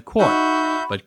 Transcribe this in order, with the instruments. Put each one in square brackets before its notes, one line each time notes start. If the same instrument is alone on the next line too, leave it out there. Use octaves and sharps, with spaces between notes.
[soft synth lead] D#4 [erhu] F#4 [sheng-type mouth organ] E5 G6 [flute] B5